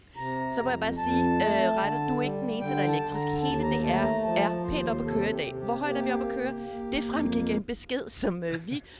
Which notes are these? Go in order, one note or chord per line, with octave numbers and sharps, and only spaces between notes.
C3 A#5
F2
F2 A5
A3
D3
G3
D3 G5
A5
D3
A#5
D#2 A5
A#5
A3 A5
A#5
F3 A5
D#2 C5
C3 A4
G4
C3
G4
A#3 G4
A#3
A#3
F2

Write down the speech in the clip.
Så må jeg bare sige, øh, Reiter, du er ikke den eneste, der er elektrisk. Hele DR er pænt op at køre i dag. Hvor højt er vi op at køre? Det fremgik af en besked, som øh, vi,